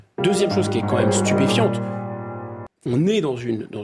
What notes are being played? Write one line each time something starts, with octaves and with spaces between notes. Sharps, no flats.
G3 F5
F5
G3
D#5
G#2 F5
G3
G#2
C#5
G3 C5
G#4
G3 A#4
D#5
G3
D#5
A#2 G#4
A#2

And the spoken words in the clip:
Deuxième chose qui est quand même stupéfiante, on est dans une,